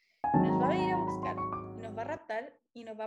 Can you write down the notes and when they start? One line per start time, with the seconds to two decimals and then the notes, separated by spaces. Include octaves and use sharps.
0.24 G#5
0.34 G#1 G#2 D#3 F#3 A5
0.49 A#5
0.63 B5
0.79 A#5
0.93 A#5
1.08 B5
1.23 C6
1.38 C#6
1.53 D6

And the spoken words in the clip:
Nos va a venir a buscar, y nos va a raptar, y nos va a